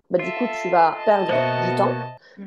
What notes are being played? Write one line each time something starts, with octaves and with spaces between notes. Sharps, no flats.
F4 A4 E5
D#5 A5
B2 A#3 B3 F#4 C5 E5